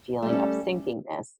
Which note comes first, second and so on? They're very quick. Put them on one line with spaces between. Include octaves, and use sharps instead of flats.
A3 G3 C#4 A4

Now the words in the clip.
feeling of sinkingness.